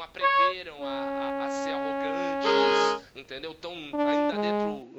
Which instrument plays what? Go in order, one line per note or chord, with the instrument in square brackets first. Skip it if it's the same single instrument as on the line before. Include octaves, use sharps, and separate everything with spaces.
[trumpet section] C#5
[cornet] C#4
[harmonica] G#3 G#4 A#4
[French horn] D4
G#3